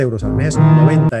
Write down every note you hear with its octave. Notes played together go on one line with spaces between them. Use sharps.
G#1
A#2 D#3 E3